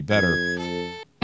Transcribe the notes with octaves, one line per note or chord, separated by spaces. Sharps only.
F2 G#6
A4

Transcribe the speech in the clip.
better.